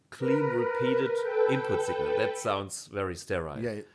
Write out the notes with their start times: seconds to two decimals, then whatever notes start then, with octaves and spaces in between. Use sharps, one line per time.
0.18 A#4 B4
1.19 A4 B4 G5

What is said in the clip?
clean, repeated input signal. That sounds very sterile Yeah.